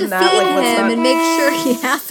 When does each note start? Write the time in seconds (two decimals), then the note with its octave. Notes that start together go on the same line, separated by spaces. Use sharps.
0.20 F#4
0.59 E4
0.97 E4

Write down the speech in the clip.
than that, feed like let's him not. and make sure he has